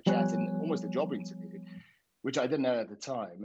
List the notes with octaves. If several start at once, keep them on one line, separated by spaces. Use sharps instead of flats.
F3 G3 B3 C#5 G#5 F#6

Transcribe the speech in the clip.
chat and almost a job interview which I didn't know at the time.